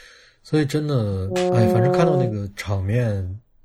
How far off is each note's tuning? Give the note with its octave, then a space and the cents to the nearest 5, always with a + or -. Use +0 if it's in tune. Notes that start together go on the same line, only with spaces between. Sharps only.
F#3 -40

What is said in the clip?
所以真的，哎，反正看到那个场面，